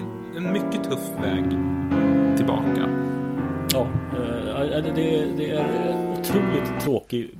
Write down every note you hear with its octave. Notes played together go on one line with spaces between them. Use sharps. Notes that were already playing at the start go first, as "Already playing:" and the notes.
Already playing: A2 F#3 A#3
E3 G3 A#3 C#4 E4
F2 C#3 F#3
F#2 C#3 E3 G#3 C4
C#3 F#3 B3
F2 C3 D#3
D2 C3 F3
F3 A#3 C#4
F3 A#3 D#4 F#4 A4
C2 B2 G3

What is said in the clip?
en, en mycket tuff väg tillbaka. Ja, eh, det, det är otroligt tråkig